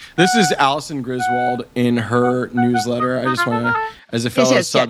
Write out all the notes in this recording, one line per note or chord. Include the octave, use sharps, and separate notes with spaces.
F#5
F#5
F#5
F#5
F#5
D#5
D#4
F4
A4
A#4
A4